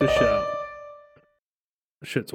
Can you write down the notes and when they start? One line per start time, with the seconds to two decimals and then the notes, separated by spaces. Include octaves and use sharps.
0.01 D5
0.08 D#5
0.17 D5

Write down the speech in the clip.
this shit out. Shit's